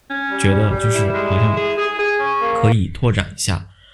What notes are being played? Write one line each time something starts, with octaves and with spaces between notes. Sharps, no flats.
C#4
G3
G3
G3
E4
G#3
E4
G#4
G#4
G#4
C#4
A#3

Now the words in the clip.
觉得就是好像可以拓展一下，